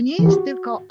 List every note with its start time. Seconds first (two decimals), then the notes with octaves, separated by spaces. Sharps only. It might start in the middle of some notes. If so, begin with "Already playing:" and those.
0.19 E3
0.26 G4
0.33 F#4